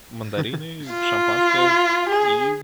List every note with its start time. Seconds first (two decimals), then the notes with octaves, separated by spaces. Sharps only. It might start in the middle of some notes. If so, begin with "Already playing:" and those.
0.90 F4
2.09 G#4